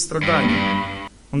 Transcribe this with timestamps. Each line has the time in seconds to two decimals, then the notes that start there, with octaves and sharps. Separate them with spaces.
0.23 G2
0.49 G2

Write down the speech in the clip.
страдания. Он